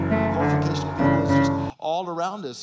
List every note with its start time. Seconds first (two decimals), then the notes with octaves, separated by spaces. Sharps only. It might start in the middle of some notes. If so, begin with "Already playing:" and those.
Already playing: F#1 F#2 E3
0.11 A3
0.40 D3
0.99 G1 G2 C#3 E3 A3 D4
1.29 C#3